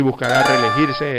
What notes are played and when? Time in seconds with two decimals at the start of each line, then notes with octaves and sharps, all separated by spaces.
0.24 F5
0.29 F#5
0.35 F5
0.40 G#5
0.45 D5